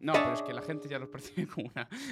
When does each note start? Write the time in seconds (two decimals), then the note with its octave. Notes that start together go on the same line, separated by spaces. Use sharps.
0.14 D4 G#4 C#5 D#5 E5 A5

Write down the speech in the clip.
no, pero es que la gente ya los percibe como una,